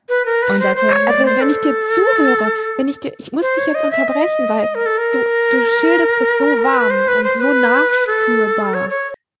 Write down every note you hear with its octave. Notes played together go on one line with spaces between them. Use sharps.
B4
A#4
B4
C5
C5
C#5
D5
C5
A4
C5
C#5
D#5
E5
D#5
A#4
A4
A#4
B4
C5
B4
C5
B4
A4
C#5
C#5